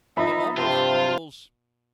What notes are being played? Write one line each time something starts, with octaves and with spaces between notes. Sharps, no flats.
F3 D#4 E5 B5
G2 C3 F4 C5